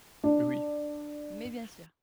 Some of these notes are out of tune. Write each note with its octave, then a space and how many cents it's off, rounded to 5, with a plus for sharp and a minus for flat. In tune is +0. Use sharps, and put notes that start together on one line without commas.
D4 +10